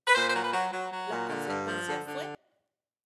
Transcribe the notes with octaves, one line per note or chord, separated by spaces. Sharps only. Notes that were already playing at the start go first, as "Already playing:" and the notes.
B4
A#2 C5
C5
F#3
B4
F#3
F#3
F#3
A#2
D3
G2
F3
D3
D3